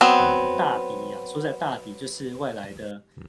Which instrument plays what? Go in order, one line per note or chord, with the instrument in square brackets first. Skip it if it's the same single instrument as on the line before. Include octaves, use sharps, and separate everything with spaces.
[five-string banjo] F#3 B3 C4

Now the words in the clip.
嗯，大敌呀、啊，说在大敌就是外来的